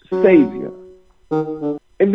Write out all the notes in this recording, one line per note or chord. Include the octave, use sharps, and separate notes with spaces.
F#3
D#3
D3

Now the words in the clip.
savior, and